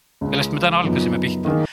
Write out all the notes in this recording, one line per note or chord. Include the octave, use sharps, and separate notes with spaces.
C#2 C#3 G#3
F#2 C#3 F3 B3 D#4
D#3 A#3 D#4 G#4